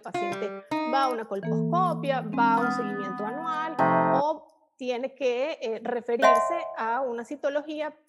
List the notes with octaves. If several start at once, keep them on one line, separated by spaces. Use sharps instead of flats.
F4
G3
D#4
E3 A#3 A4
G#3 C4 D4
B3 F#5 F6
C3 F3 A3 D#4
C#5 D#5 E5 F#5 G#5 C6